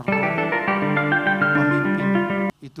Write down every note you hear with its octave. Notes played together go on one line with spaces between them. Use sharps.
G3 A4
E3 G4
D4 A4
F4 A#4
G3 G4
D3
D4 F5
F4 G5
G3 G5
D3 F6
D4
F4
G3
G3
F4
G3